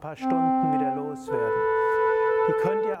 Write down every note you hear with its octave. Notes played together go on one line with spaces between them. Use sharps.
C4
A4 B4